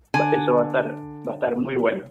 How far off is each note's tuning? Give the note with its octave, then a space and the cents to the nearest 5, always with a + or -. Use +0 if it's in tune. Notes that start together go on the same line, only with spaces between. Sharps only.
D3 +10 G#5 +5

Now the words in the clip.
eso va a estar, va a estar muy bueno.